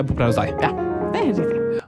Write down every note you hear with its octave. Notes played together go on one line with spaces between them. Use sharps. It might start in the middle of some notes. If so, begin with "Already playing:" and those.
Already playing: G#2 C#3
F2
C5
D#3 C#5
D#2 G#4
G#4
F#3 F#4
F4
G#2
D#4
F3 G#3
G#2 G#3
C#3 A#3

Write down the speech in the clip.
jeg er populær hos deg. Ja, det er helt riktig.